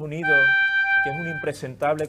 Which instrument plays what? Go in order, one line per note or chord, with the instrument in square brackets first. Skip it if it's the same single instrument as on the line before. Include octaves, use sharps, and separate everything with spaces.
[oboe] G5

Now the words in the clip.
Unidos que es un impresentable,